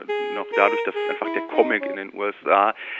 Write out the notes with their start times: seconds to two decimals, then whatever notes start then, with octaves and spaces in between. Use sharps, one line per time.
0.09 G#4
0.53 A#4
0.95 G#4
1.24 E4
1.52 D#4
1.81 C#4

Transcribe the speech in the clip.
noch dadurch, dass einfach der Comic in den USA